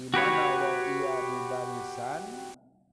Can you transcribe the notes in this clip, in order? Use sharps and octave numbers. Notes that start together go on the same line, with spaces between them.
F#4 G4 B4 C#5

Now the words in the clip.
di mana wau iya di barisan?